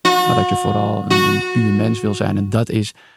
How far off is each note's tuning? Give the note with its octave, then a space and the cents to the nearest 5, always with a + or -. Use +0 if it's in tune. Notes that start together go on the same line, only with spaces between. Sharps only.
F#4 -40
F#4 -20